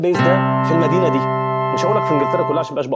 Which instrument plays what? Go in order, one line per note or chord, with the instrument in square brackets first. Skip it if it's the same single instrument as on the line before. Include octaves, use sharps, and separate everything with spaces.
[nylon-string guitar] C3 G3 [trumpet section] E5 A5 C6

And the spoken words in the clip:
base ده في المدينة دي مش هقول لك في إنجلترا كلها عشان مبقاش بأ